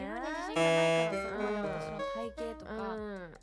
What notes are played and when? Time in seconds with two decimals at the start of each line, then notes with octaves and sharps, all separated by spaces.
0.22 D#4
0.56 E3
1.12 G3
1.39 G#3
1.63 D#3
1.99 C#5
2.38 D#4